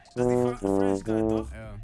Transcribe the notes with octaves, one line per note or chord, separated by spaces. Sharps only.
B2
G2
A2